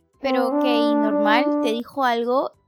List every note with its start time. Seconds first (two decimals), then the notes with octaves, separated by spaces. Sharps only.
0.24 C4
0.52 D4
1.10 D4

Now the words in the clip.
Pero que normal, te dijo algo